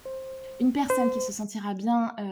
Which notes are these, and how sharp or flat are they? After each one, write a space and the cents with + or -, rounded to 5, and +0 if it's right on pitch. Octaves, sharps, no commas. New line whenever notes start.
C5 +15
C5 -30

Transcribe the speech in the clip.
une personne qui se sentira bien